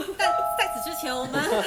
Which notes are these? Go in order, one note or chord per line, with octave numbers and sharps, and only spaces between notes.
E5 F5 G#5 E6